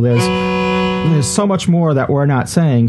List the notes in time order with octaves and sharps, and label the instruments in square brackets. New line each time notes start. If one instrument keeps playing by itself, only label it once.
[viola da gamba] F#3 B4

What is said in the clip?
There's there's so much more that we're not saying.